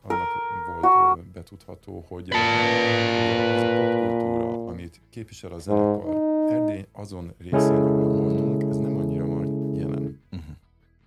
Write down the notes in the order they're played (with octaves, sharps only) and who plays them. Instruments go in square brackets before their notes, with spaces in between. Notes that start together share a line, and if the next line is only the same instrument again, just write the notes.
[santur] A#4
F#4
[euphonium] A#2 [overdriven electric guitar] B4 A5
[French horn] G#2
D#4
[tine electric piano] C#3 G#3 C#4 E4 G#4 A4